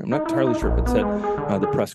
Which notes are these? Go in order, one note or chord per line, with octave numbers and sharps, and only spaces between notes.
D#4
E4
D#4
A#1
B3
G#3
G#4
D3
G#4